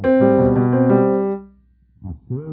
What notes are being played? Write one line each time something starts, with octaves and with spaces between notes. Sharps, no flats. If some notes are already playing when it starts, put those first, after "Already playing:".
C4
G3
B2
B2
C4
G3